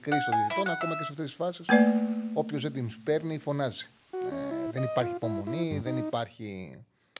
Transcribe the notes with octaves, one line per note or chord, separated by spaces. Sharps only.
F#5
G#5
E4
F#5
E5
A3 A#3 B4 D5
F#4
C#4
E4
D#5
F4
E4
E4
G2
D#4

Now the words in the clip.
κρίση των διαιτητών, ακόμα και σε αυτές τις φάσεις. Όποιος δεν την παίρνει, φωνάζει. Ε, δεν υπάρχει υπομονή, δεν υπάρχει